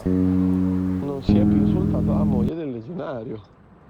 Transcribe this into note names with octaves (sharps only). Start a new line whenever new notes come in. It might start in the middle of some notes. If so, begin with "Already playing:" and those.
F#2
E1 G#2